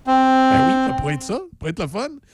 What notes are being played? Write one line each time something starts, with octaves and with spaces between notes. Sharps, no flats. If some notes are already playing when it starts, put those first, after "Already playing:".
C4